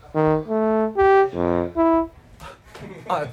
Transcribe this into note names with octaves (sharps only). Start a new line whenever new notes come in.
D#3
A3
G4
F2
E4